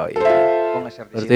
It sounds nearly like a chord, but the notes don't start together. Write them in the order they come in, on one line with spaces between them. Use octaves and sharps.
A4 C5 E5 F4